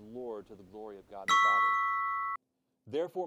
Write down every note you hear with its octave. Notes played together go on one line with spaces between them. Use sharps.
C#6 E6 B6